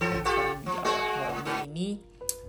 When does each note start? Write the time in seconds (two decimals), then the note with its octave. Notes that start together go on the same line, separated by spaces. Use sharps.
0.01 E3 A4
0.25 F4 G4 A4
0.66 F3
0.84 G#3 A#3 F#4
1.29 A2
1.45 G#2 B2 A#4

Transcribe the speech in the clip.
dan sekarang juga awal awal Mei ini